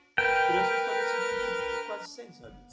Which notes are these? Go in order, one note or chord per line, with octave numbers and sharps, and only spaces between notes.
A#4 B4 G5 F6